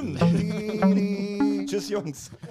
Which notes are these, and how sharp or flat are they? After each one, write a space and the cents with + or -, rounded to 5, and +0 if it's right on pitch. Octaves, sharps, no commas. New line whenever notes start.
F3 -45
G3 -40
C#4 +25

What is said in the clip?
dim, dim. Tschüss, Jungs.